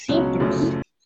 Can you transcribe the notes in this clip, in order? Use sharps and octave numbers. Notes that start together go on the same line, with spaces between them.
C#2 B2 F#3 C#4
F#1 F#2 F3 A3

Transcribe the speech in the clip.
simples,